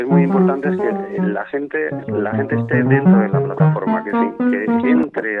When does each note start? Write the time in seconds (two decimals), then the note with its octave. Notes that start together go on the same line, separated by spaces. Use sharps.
0.11 F3
0.30 G3
0.37 F#3
0.65 F#3
0.79 G#3
0.91 G3
1.18 F#3
1.91 C#3
2.08 A2
2.12 G#2
2.32 A2
2.52 A#2
2.73 B2
2.86 C3
2.92 C#3
3.05 F#3
3.12 G3
3.33 C#3
3.60 D#3
3.87 A3
4.13 A#3
4.40 B3
4.68 A#3
4.83 B3